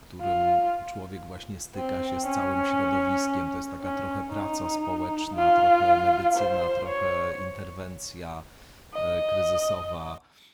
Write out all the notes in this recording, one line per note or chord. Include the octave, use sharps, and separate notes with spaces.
F4
C4
C#4
C#4
D#4
F4
C5
C#5
D#5